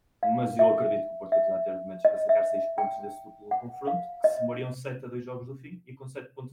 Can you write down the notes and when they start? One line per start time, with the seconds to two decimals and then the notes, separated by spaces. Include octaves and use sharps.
0.23 F5
0.59 E5
1.32 E5
2.05 D#5
2.29 E5
2.78 G5
3.51 F#5
3.87 F5
4.24 D#5